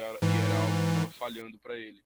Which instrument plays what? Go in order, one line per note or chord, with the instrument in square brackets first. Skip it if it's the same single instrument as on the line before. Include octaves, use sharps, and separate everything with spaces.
[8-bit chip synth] G#2 E3